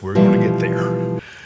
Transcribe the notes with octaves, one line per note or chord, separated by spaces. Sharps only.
B2 E3 F3 G3